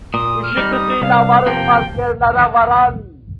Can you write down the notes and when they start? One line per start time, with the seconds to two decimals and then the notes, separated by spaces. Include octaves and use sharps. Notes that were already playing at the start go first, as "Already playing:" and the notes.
0.13 A#2 D#6
0.43 F6
0.57 G3 C4 D#4
0.72 D#6
1.02 C2 F5
1.46 C3 F3 A#3 G5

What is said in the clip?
ışık hızıyla varılmaz yerlere varan,